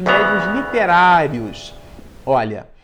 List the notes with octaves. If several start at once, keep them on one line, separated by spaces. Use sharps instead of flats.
D2 C#3 E3 B3 A#5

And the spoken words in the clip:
médios literários. Olha,